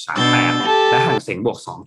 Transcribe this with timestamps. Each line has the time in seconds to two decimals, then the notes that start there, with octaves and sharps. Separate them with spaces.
0.15 B2 D4 E6 G6 A6
0.64 G4 A4 A5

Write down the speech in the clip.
1.38 และห่างเสงบวก